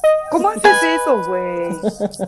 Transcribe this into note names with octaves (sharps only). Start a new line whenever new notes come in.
D#5
B4 G#5